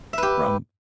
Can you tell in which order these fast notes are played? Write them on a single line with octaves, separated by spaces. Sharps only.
E5 B4 G4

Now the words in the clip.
from